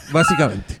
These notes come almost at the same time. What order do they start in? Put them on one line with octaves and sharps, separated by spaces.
F6 E6 G#5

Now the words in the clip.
básicamente.